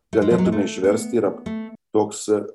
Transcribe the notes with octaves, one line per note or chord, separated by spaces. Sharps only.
A3
G#3
F3
F#3
G#3
A3
B3
A3